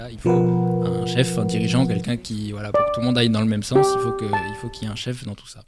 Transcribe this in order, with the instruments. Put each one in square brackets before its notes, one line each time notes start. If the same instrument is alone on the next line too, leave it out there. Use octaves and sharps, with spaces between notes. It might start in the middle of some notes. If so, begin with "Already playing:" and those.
[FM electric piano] B2 F3 A#4 B4 F#5
[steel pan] D5
G4
A5